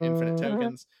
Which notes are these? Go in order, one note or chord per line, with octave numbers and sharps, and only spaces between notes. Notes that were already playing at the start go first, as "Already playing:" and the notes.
Already playing: E3
A#3
G#3
B3
A#3